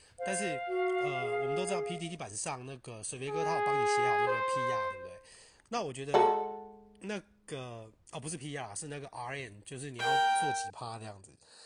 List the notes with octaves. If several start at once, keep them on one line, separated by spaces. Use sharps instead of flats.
C5 F5
F#4
G#4
G#4
C5
G#3 F#4 A4
A#4 G5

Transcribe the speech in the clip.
但是 呃，我们都知道 PDD 板上那个水飞哥他有帮你写好那个 PR，对不对？那我觉得 那个哦不是 PR，是那个 R N，就是你要做几趴这样子。